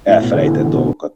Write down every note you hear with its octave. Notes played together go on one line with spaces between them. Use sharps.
A2
B2
D3
E3
E3
D3
B2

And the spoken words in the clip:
elfelejtett dolgokat